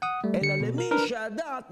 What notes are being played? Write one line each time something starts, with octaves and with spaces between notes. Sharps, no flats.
F#5 D#6
G3 A3
D3 C#7
B2
A#4
D4 A#4 B4